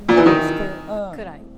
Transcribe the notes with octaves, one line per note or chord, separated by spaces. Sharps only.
A#2
E3
D#3